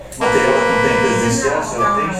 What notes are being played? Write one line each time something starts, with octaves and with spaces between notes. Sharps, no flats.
A#3 B4
D6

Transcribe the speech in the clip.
Material da campanha presidencial a Não, senhora não, tem?